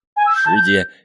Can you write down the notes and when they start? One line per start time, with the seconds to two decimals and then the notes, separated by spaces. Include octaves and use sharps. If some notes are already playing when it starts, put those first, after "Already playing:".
0.17 G#5
0.26 E6
0.36 G6
0.46 A5
0.55 G6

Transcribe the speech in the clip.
时间